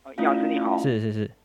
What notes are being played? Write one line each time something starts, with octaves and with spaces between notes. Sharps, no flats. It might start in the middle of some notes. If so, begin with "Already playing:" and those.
A3 C#4 E4 F4 F5